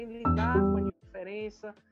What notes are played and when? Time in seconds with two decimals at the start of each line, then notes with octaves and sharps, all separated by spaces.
0.25 E2 E6
0.55 G3